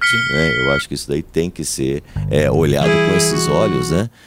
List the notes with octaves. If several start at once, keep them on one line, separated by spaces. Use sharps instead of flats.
F6 B6 C#7 G7
G1
E3 G3 E4 G#4
F#4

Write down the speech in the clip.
Sim. Né? Eu acho que isso daí tem que ser é, olhado com esses olhos, né?